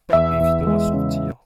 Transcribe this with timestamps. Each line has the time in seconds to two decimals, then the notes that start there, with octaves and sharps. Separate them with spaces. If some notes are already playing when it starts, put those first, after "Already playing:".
0.13 E2 E5
0.40 E2
0.67 G#3
0.94 C#3